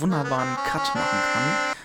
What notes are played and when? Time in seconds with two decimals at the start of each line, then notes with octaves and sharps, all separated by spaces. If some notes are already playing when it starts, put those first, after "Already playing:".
0.09 A#3
0.24 B3
0.38 C4
0.57 C#4
0.76 C#4
0.95 C4 D4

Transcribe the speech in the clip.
wunderbaren Cut machen kann.